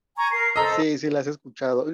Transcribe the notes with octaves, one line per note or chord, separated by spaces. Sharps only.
G#5 A#5 C#6
A#4 C7
A4 C5 D#5 A#5 E6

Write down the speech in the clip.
Sí, sí, las he escuchado.